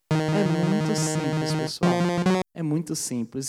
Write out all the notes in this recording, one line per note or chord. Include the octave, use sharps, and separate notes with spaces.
D#3
F3
F#3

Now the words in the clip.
É muito simples, pessoal. É muito simples.